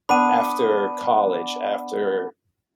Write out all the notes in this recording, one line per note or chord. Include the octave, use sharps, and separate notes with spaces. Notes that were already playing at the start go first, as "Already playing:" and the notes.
B3 D4 B5 D#7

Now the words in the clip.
after college, after